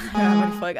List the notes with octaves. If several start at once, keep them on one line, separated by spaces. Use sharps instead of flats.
G#3